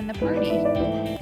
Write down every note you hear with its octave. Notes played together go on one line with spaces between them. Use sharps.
G#2 E3 B3 B4
D5
G#2 E3 B3 E5
D5
G#2 E3 A3 E5